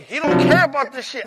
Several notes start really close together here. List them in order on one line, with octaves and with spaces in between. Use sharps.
D4 F#3 F3 C3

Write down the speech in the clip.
He don't care about this shit.